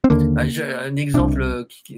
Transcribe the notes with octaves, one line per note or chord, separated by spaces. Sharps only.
C4
D#2 D3 A#3
C2 C3 D4